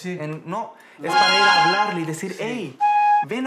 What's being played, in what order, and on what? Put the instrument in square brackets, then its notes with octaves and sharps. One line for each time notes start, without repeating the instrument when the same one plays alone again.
[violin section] G#5 C6 F6
[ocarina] G#5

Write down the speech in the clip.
sí. En- no, es No. para ir a hablarle y decir, hey, ven